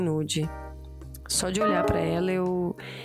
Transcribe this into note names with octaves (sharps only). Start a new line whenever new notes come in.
D#5
D4
E5
G#4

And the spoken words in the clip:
nude. Só de olhar para ela, eu,